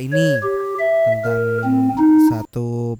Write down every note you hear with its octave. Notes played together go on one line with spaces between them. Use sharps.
C#5
G4
E5
A#4
C4
D#4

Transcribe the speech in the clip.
ini tentang satu